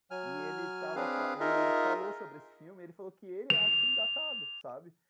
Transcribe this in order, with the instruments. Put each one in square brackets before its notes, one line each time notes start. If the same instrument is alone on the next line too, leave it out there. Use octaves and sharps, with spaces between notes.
[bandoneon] F#3 G#5 F6
C4 D4 G#4 B4 F5
D#4 F4 G#4 A#4 D#5 E5
[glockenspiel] F7